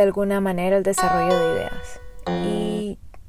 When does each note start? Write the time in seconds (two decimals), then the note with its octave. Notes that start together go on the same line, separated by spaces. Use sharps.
0.98 F#4
1.31 B4
2.27 F2